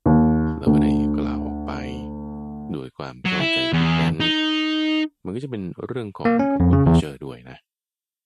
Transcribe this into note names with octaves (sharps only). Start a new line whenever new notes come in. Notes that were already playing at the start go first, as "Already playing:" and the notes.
D#2
D2
F#3
E4
E2
D#4
A#3
C#4
F2
C#3
E2